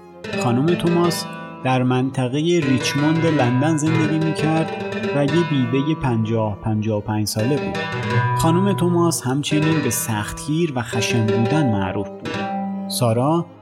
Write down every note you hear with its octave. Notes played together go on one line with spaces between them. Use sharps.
A3
G3
A3
G3
E3
D3
E3
D3
B2
D3
B2
B2
A3
G3
G3
A3
G3
A3
G3
A3
G3
E3
G3
G3
E3
B2
A2
B2
G3
E3
D3
E3
G3
G3
G3
G3
E3
G3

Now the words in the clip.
خانم توماس در منطقه ریچموند لندن زندگی می کرد و یه بیوه 50 55 ساله بود. خانم توماس همچنین به سختگیر و خشم بودن معروف بود. سارا